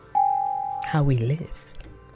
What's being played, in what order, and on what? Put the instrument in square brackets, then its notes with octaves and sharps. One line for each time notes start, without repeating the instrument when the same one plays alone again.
[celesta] G5 G#5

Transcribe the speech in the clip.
how we live